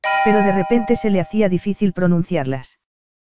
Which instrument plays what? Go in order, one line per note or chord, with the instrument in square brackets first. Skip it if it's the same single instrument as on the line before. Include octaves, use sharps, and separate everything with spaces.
[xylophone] D#5 G5 B5 F6 D#7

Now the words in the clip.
pero de repente se le hacía difícil pronunciarlas.